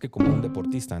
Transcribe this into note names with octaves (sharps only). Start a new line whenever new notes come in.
C#4
D3
C4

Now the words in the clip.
que como un deportista,